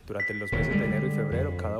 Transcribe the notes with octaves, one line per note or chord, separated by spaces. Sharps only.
B6
E1 D#2
D3 G3 G#3
F2